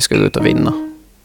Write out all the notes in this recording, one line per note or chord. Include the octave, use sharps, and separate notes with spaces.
D#7
D#4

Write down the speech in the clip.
ska gå ut och vinna.